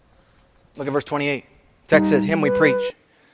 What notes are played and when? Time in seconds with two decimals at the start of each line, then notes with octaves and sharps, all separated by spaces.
1.93 G3 D#4
2.43 B4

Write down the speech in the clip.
Look at verse 28. Text says, Him we preach,